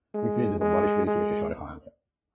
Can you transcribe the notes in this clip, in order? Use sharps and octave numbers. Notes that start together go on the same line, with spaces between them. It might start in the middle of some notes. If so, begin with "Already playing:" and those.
G#3
G#3
G#3